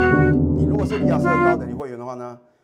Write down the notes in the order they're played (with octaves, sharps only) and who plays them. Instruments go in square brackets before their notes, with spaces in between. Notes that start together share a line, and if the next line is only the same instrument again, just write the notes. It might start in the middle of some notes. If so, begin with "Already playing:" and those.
Already playing: [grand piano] E1 [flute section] F#4
[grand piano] D#2 D3
E1
D#2 D3
F2
D3 F#3 B3 D4
[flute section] F4